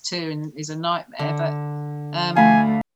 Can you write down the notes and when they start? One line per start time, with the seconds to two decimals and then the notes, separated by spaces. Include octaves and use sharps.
1.19 D3
2.36 D2 A3 D4 F5 G#5 B5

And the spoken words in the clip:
two and is a nightmare. But um,